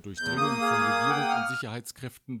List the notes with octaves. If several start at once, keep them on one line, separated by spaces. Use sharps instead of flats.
E2 G6
A#3 D#6
G#4 F5
F#5 G5
F6